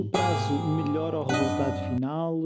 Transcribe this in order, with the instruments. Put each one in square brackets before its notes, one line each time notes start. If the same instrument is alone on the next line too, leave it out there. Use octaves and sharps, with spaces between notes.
[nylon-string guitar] G#2 E5 F5 [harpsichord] A#3 G#4 [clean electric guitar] E4 G4
[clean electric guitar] F#2 C4 F#5 [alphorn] D4 [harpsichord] B4 D#5